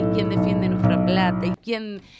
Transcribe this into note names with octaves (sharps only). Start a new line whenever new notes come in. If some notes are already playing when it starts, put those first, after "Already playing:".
Already playing: B1 A2 A4
B1
B1